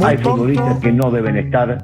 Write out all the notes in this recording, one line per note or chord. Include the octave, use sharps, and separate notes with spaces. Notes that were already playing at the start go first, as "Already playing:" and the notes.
A#2
C3
C3
C3
C#3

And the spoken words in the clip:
Hay futbolistas que no deben estar.